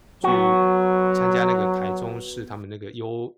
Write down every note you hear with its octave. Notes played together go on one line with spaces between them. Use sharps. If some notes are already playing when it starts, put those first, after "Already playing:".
F#3 B3 F#4